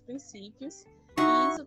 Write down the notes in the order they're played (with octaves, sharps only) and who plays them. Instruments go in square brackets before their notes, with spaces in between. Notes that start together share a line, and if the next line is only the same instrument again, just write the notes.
[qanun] D#4 E4 F#4 [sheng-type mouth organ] C#6